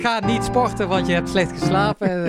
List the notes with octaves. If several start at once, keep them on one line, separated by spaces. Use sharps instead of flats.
A#1 A#2 G3 G4
C2 C3 F3
D2 D3 F3 F4